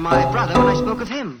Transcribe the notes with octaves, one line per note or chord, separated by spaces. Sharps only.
C3 C4 C#4
D2 B3 C#5 D6 D#6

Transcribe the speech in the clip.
my brother when I spoke of him.